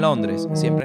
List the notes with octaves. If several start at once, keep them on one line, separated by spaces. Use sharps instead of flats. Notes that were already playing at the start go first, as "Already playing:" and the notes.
Already playing: G#3
E3
D#3 F#3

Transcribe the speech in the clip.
Londres? Siempre